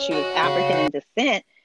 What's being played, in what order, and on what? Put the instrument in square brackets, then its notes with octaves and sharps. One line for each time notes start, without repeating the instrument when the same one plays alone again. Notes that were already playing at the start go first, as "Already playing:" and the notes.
Already playing: [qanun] C#4
[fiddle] F#4 [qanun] D#5
[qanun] C#3
D#4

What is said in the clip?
she was african in descent